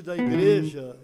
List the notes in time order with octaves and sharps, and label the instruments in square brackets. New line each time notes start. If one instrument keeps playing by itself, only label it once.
[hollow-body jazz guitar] B3
B2
E3
D#3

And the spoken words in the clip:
da igreja